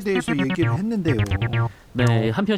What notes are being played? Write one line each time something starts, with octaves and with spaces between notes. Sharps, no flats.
B3
A#3
F#3
F#3
A#2
A#2
G#2
F#2
A#2
A#2
A#2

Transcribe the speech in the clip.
대해서 얘기를 했는데요. 네, 한편